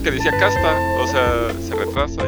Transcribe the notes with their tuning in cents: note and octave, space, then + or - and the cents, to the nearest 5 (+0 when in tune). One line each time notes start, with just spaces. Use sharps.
A5 +20